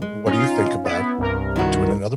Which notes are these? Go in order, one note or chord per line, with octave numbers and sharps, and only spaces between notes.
G#3
C#4 D#4 F4
B3 E4
C2 G2 A#4
D#3 E4 F#4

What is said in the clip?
what do you think about uh, doing another